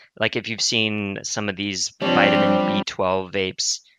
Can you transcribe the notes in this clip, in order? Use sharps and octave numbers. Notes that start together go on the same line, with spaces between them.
F3 G3 C4 D4 C#5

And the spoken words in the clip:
like if you've seen some of these vitamin B12 vapes